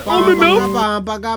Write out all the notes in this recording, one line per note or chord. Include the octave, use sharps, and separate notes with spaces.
B5
G3 C6
G3
C6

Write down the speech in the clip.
Oh,